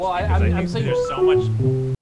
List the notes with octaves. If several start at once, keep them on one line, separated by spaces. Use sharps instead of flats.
E2
F3
C3
B4
E6
F#4
A2
C3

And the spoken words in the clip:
Well, I- because I'm- I'm saying- there's so much.